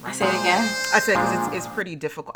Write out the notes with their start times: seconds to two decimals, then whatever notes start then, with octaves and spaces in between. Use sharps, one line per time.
0.21 A#2 F3 G#3 D4 C5
1.15 A#2 F3 G#3 D4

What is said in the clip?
Right? I say it again. I said because it's it's pretty difficult.